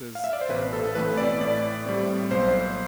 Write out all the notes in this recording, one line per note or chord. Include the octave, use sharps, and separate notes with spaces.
F5
E5
D5
C5
A1 B4
A4
A2 E3 A3 C4 B4
D5
A2 D5
G3 C4
B1 C5